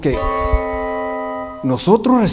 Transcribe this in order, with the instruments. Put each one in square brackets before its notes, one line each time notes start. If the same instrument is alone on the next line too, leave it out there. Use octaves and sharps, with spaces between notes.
[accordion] C4 D#5 B5 [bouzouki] A4 C#5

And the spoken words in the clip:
que nosotros